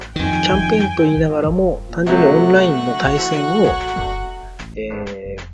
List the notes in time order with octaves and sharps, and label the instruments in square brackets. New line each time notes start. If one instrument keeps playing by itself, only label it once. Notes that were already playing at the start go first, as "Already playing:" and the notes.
[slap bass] F2 D#3 [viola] G5 G#5
[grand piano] C3 F#3 A3 [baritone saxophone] F#4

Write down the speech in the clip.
キャンペーンと言いながらも、単純にオンラインの対戦を、えー、